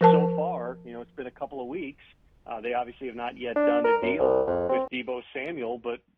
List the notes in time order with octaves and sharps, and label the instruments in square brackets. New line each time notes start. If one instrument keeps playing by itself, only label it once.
[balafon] F3 A#4 A5
[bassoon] D4
A#4
F#2
C2
F2
C4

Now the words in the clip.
So far, you know, it's been a couple of weeks. Uh, they obviously have not yet done a deal with Deebo Samuel, but